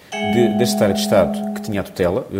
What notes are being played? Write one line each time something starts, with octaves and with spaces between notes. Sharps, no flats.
G#3 G#4 E5 F#5 G5